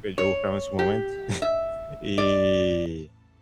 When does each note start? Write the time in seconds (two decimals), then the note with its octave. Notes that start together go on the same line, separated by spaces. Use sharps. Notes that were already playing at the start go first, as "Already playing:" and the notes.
0.18 C#5
0.79 G4
1.42 E5
2.18 D5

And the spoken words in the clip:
que yo buscaba en su momento. y,